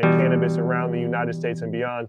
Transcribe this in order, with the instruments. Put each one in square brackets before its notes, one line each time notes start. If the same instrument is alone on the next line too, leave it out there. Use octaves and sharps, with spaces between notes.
[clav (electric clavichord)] B2 G3 [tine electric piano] E3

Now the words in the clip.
at cannabis around the United States and beyond.